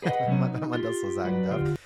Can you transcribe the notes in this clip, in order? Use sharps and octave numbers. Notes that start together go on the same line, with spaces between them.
G#4 B4 D5 D#5 F#5
C3 F#3 B3 C#4
D#4
F4 G4
F#3 F#4 B4 D5
D3 F4 G4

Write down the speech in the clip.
wenn, man, wenn man das so sagen darf.